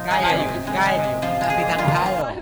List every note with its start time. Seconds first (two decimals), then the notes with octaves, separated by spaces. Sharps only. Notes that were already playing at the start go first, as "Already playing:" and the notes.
Already playing: F3 D#4 F4
0.11 G#3 G#4
0.29 C3
0.48 C3
0.67 G#3
0.86 G#3
1.04 C3
1.22 F3 F4
1.41 G#3
1.50 G#4
1.60 A#2
1.78 A#2 F4
1.96 F3
2.06 F4